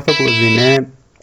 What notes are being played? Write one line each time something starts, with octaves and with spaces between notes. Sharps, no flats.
E4
E4
E4